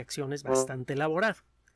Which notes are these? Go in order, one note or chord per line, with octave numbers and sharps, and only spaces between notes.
C3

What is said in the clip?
acción es bastante elaborado.